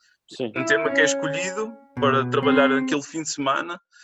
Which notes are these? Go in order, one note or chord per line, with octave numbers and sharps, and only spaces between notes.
E4
C#4
B2
C4